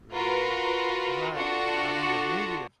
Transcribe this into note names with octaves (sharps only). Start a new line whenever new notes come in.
F4 F#4 A#4 B4
D4 F4 F#4 A4